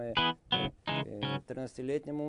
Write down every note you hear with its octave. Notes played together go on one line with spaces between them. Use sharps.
E3 B3 E4 G#4 B4
C#3 F#3 B3
C#3 E3 G#3 D#4
C#3 F#3 C#4